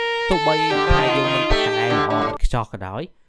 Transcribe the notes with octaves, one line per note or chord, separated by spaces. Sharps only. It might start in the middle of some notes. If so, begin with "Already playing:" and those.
Already playing: A#4
A4
D3 G4
F3
D#3
F4
D#3
A3 G4
D3
D3
A2